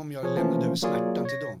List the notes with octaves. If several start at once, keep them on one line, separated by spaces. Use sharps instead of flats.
F3 G#4 C#5
E3 F3 A3 A#3 C#4
F#3 A#3 F4 G#4 C#5 D5
C#5 A#6